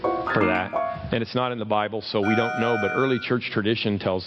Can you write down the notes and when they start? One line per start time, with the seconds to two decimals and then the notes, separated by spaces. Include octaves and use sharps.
0.04 E4 F4 C5 D#5 F#5 C#6
0.27 D#6 F6 F#6 G#6 A6
0.40 A#3 D#4 D6 C7 E7
0.55 D7
0.73 E5 F5 C#6
2.23 D#5 F#5 F6 F#6 D7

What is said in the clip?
for that. And it's not in the Bible, so we don't know, but early church tradition tells